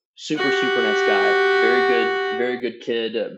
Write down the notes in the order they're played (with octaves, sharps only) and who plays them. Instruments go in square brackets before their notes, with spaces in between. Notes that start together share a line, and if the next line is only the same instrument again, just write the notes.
[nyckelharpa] F#4 G4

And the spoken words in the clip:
super super nice guy. Very good, very good kid.